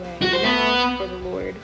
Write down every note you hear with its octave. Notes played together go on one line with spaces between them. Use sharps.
F#4
C5
B3